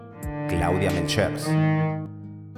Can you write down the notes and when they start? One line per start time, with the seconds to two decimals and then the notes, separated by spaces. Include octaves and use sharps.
0.14 D3
1.43 D#3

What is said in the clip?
Claudia Melchers.